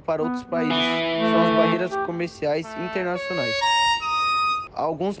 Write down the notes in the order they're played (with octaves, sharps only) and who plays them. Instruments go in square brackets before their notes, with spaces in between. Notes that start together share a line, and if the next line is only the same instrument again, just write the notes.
[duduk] B3
B3
[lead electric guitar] E3
[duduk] A3
G4
[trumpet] A3
C#5
A#5
D#6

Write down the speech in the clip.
para outros países são as barreiras comerciais internacionais. Alguns